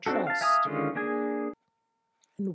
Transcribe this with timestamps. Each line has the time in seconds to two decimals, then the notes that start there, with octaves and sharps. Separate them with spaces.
0.06 C4 D4 D#4 F#4 A4
0.27 F5 A5
0.41 E5 F5 G#5 A#5 D#6
0.65 D3 D#3 G#3 C#4 F4
0.95 A#3 D4 G#4 G#5